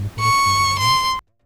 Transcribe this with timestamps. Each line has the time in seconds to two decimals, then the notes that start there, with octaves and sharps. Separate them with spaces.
0.20 C#6
0.79 C6